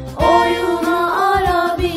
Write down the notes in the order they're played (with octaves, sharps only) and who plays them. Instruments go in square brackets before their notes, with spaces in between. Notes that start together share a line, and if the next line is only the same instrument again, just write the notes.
[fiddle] A#4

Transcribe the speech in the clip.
Biraz